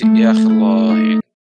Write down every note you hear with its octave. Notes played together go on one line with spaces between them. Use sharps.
A3
E4
D#4